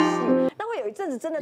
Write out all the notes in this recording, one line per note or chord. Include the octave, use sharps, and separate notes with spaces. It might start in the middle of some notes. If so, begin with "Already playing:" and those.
Already playing: F3 D#4 G4
C4